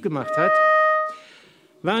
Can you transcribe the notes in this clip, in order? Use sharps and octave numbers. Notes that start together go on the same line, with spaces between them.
D#5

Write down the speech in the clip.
gemacht hat, war